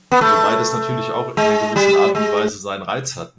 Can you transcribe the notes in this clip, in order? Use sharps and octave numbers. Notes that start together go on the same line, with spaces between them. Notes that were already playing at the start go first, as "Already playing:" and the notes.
B3
A3
G#3
G3
G#3